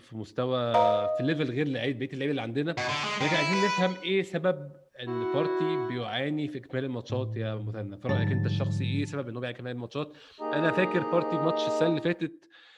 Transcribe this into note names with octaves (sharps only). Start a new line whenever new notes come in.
B4 D#5 F5 A#5
B2
D3
G#3
D#3
E4
B4
E4 F#4
A2
G#2 D3 F3 G3 A5 A6
A#3 D#4 G4 G#4 D#5 A#5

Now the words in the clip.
في مستوى في level غير لعيب بقية اللعيبة اللي عندنا. ولكن عايزين نفهم إيه سبب إن بارتي بيعاني في إكمال الماتشات يا مثنى؟ في رأيك أنت الشخصي إيه سبب إن هو بيعاني في إكمال الماتشات؟ أنا فاكر بارتي ماتش السنة اللي فاتت